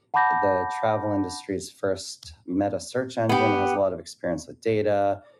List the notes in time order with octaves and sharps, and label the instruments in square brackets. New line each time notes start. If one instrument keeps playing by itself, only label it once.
[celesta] F#5 A5 B5 D6 G6 A#6
[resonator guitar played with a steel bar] B3 G4